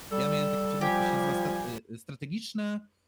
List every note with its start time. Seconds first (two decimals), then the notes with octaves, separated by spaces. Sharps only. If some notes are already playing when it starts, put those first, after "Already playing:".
0.12 G3 A4 D5
0.81 F3 G4 G#5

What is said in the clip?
ja miałem taki przedmiot, który się nazywa sta- y, strategiczna